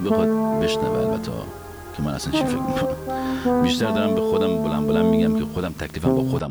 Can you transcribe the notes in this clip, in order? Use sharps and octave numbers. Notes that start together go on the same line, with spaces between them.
A3
D#4
C4
B3
C4
C4
B3
A3
C3